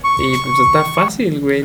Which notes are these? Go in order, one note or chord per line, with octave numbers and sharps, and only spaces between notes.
C#6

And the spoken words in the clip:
Y pues está fácil, güey.